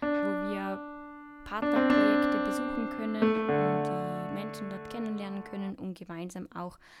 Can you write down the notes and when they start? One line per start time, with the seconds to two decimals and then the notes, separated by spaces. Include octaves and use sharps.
0.02 D4
1.62 D4
1.76 C4
1.90 D4
3.22 A3
3.49 D3